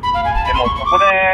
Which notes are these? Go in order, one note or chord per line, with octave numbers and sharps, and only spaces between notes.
B5
F5
G#5
A5
B5
C6
C#6
C#6
D6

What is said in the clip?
で、もそこで、